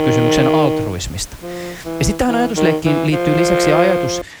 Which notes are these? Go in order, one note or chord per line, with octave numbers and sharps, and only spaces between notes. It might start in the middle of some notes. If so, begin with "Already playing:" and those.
Already playing: D#3
F3
E3
E3
D#3
E3
F3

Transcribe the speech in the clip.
kysymykseen altruismista. Ja sitten tähän ajatusleikkiin liittyy lisäksi ajatus